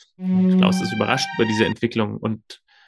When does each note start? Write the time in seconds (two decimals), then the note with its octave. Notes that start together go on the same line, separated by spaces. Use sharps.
0.17 F#3
0.61 G5
1.22 A#5